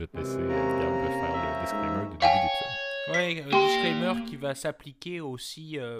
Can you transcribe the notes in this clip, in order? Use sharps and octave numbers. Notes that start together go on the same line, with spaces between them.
F#2 C3 E3 G#3
A#3 C#4 A#5
G2 F3 E5
G#2
C#5 F5 G5 G#5
B6
A#3 G4 G5 C6